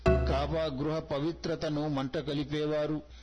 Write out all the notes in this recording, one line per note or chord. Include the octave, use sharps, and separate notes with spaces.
C#2 B2 F3 F#4 E5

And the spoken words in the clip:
కాబా గృహ పవిత్రతను మంట కలిపేవారు